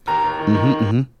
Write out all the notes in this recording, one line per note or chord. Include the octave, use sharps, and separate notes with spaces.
D#2 A#5
D#2
D#3
D#3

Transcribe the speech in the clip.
Mhm,